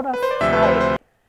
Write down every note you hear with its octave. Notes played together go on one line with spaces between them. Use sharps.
B4
C5
D5
D2 C3 F3 E5
B4
C5
C5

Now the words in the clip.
das zeige,